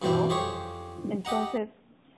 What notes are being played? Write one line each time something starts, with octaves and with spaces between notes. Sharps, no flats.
G2 B2 E3 C4 D4 G5
F2 G4 G#4 C5 C#5
G4 D#5 F#5 A#5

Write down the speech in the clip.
¿no? Entonces,